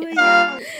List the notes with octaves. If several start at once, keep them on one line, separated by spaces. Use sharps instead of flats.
G3 A#3 F4 F5